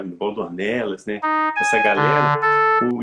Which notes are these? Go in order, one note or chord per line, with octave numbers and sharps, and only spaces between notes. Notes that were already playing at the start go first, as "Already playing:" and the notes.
D#4
G#5
D3
A4